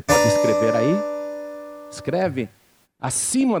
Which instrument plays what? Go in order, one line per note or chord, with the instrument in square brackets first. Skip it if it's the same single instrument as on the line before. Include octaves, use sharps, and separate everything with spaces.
[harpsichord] D4 B4 A#5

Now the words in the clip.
pode escrever aí? Escreve acima